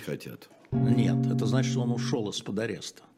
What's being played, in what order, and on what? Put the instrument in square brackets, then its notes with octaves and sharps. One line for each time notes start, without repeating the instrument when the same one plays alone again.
[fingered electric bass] C3 A#3 C#4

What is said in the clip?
это? хотят. Нет, это значит, что он ушел из-под ареста.